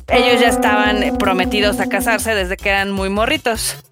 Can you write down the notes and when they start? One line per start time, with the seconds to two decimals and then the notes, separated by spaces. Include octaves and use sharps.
0.13 B3 C4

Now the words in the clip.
Ellos ya estaban prometidos a casarse desde que eran muy morritos.